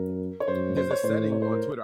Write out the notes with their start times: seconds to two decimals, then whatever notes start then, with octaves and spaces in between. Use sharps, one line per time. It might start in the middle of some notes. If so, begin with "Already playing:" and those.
Already playing: F#2 A#4
0.40 C#5
0.48 F#2 C5
0.77 C5
0.91 C#5
1.04 A2 C5
1.32 C#5
1.42 C5
1.52 A#4